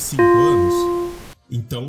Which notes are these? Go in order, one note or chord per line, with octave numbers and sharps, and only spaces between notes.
F4